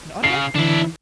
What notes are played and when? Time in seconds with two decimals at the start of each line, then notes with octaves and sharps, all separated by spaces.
0.24 C#3 C7
0.55 D3 E3 D4 E4